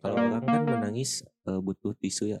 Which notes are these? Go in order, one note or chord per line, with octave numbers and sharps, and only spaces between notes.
A#3
A#3
A#3